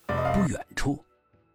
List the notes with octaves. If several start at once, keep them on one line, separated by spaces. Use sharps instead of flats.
F1 D5
D#5
F5